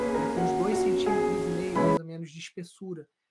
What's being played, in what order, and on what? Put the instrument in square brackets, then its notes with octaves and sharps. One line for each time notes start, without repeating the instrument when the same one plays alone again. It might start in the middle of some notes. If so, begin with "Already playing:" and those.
Already playing: [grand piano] A#3 C#4 [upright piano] G#4 B4 B5
[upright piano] A#4 A#5
F#4 F#5
F#4 F#5
G#4 G#5
[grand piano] E3 G#3 C#4 E4 [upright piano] B4 B5